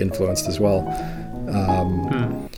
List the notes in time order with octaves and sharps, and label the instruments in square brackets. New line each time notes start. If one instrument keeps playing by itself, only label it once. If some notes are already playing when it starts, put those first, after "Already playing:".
Already playing: [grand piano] G#3
A2 C#5
D#3 D#5
D#2 E5
E3 G#5
F#5
A2
F#5
E3 F#5
A2
B2
C#2
C#3 G#5
D#2
B2
C#2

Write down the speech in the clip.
influenced as well. Um,